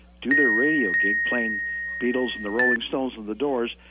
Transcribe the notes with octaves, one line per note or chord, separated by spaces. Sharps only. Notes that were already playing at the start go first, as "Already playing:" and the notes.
A#6
A#6
A6